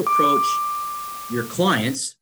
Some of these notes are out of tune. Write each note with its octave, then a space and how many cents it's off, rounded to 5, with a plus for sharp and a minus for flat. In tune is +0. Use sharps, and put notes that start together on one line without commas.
D6 +10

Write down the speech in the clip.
approach your clients,